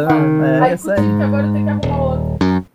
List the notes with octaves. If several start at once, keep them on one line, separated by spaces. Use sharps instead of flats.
D#3
G#2
D#1
F#2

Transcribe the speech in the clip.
Exatamente. É aí eu aí. tive que agora eu tenho que arrumar outro.